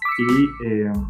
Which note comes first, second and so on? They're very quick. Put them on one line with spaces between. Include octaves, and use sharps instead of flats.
B6 D6 E6 C#7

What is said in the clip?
y eh,